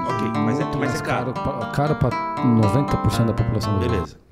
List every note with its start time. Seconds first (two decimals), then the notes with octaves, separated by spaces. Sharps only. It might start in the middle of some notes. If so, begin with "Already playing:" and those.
Already playing: E4
0.09 G4
0.34 D3
0.61 A3
0.85 F4
1.11 G3
1.36 G3
1.61 A#3
1.87 A#3
2.11 E4
2.37 D3
2.63 G3
2.88 C4
3.13 A#2
3.38 A#2
3.63 A3
3.89 C4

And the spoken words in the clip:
bem. ok, mas é- mas mais é caro. pra- Caro para 90% da população brasileira. Beleza.